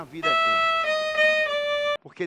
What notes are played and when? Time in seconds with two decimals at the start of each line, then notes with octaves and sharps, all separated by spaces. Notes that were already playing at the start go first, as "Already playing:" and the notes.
0.23 E5
0.86 D#5
1.17 D#5
1.48 D5